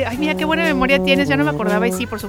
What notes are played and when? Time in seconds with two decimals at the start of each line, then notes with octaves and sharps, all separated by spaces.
0.17 F#3
0.53 F#3
0.89 F#3
1.25 D3
1.61 F#3